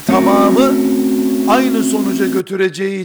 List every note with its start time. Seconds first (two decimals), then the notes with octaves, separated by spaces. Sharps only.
0.09 A3 C4 C#4 F#4 A#4